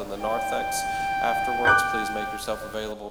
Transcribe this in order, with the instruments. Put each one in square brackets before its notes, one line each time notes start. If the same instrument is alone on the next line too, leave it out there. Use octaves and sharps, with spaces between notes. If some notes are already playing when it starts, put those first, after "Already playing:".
[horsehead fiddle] G5
[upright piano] D6 F#6 G6